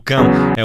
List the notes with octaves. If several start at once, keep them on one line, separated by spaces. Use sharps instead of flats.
E2 C#3 F#3 B3